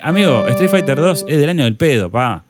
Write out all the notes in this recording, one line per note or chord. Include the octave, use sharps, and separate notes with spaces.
G3 D5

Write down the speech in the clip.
Amigo, Street Fighter 2 es del año del pedo, pa.